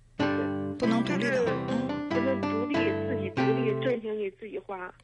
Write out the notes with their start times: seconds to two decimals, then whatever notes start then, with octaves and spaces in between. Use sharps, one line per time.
0.19 G2 D3 G3 D4
0.83 C3 G3 E4
1.05 E4
1.46 E2 C3 E3 G3 C4
1.68 C4
1.89 D4
2.10 G2 G3 E4
2.43 D4
2.74 G2 D3 A3 E4
3.37 C3 A3 G4